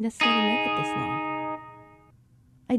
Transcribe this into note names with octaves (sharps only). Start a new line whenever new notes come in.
D#4 G#4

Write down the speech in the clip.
necessarily make it this long. I